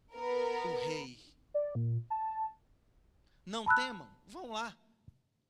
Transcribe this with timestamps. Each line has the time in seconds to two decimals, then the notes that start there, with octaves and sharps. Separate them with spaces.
0.14 B3 A#4
1.54 D5
1.75 A#2
2.10 A5
3.66 A5 B5 E6 F#6